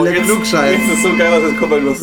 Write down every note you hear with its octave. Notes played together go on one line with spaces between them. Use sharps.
A3 C5